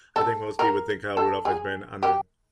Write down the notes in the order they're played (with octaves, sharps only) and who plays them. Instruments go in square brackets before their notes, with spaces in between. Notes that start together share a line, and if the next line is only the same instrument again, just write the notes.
[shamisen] A4
A#4
A4
G#4
G4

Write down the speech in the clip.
I think most of you would think Kyle Rudolph has been on the